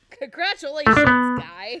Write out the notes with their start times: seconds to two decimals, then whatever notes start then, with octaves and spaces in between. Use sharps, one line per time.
0.87 A3
0.97 D4
1.07 B3